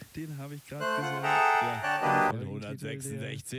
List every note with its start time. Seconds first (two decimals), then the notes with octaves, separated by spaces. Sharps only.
0.81 A3 C5 F#6
1.02 F4 F#5
1.23 G#4 A4 E5 F#5 G5 A#5
1.83 D3 C#5 D5 G5 A5 F#6
2.02 F#3 A#3 D4 G4 B4 D#5